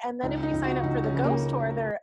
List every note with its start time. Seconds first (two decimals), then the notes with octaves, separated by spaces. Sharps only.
0.23 C#2 D#4
0.43 D#4
0.53 C#2
0.64 F#4
0.83 C#2 D#4
1.04 C#4
1.13 C#3
1.24 A#3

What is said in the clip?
and then if we sign up for the ghost tour, there